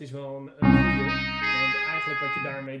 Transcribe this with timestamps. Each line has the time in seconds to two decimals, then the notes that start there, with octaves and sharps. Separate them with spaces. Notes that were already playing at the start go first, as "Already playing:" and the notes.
0.62 C2 C#4 D#4
1.07 D#4
1.42 G#4
1.75 G#4